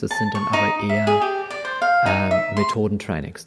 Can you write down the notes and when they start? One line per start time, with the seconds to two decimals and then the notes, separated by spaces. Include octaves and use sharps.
0.11 A5
0.35 C#6
0.53 D#4
0.89 E5
1.07 G#4
1.21 G4
1.50 D5
1.65 C5
1.82 F5
2.06 D#4
2.31 E5
2.57 C6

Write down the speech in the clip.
Das sind dann aber eher ähm, Methodentrainings.